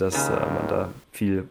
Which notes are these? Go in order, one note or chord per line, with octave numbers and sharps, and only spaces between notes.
D#2 G#2 C#3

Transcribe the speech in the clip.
dass äh, man da viel